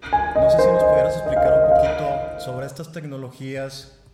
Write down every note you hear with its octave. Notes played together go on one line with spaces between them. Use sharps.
G#5
D#5
C5
D#5
D#5
F5
D#5
D#5
F5